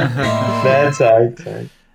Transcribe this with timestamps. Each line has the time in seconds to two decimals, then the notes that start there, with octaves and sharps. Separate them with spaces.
0.23 A2 G3 A#3 D#4 E4 C6 E6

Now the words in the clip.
ne, caj, caj.